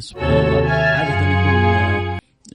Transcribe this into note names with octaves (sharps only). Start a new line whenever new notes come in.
D#2 C3 F#4 A4 C#5 E6
E5 G#5 F6 G#6 A6
F#2 F4 G#4 G#6 C#7